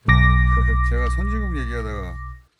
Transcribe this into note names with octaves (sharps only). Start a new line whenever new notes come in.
B1 D6 A#6